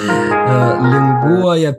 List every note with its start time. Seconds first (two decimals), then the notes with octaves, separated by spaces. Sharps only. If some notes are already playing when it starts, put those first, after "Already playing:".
Already playing: G#2
0.09 F4 A#4
0.31 G#3 G#4
0.62 F4
0.77 A#1
0.84 A#4
0.92 G#4
1.22 A#2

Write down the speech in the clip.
linguoja